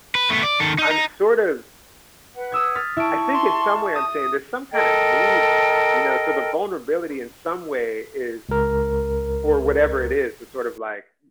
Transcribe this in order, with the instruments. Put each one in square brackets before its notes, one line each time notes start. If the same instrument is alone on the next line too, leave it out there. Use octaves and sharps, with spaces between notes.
[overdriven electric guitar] B4
A3 B3
D5
D#3 A4
D#4
D#5 A#5
[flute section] B4 F#5
[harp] D#6 E6 G#6
F6 A6 B6
[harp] E4 D7 [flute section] A5 C#6
[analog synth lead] C6
D#6
[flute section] A4 A#4 D#5 G5
[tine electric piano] C#2 A#4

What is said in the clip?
I'm sort of, I think in some way I'm saying there's some kind of need there, you know. So the vulnerability in some way is, or whatever it is, the sort of like